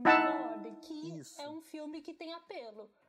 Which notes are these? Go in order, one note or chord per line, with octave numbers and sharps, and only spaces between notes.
D#4 E4 E5 F#5 A5 E6